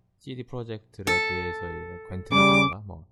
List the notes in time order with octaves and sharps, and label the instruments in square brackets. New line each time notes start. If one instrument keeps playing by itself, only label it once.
[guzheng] A4
[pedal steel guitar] C#3 [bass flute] G3 [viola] D6